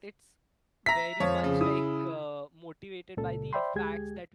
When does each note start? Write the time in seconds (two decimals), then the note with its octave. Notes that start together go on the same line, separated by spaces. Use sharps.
0.86 E5 A#5 A#6 B6
1.20 F2 F3 C#5
1.44 C#3
1.61 E4 D#6
3.17 C#2 A#2 C#3 A4
3.53 C5 D5 E5 G5 B5 C6
3.75 D2 G#3 G4 G#4 G#6